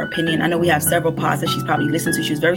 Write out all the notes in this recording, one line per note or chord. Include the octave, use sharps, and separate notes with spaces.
F#6
G#6
E2 D#3 F#3 A3 A6
G#1 F#2 D#3
E2 C#3 E3 F#6
D#2 C#3 F#3 A3
C2 C3 F#3 E6
C2 C3 E3 A3 F#6
C2 C3 F#3 A3 G#6
C#3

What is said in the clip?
opinion. I know we have several pods that she's probably listened to. She was very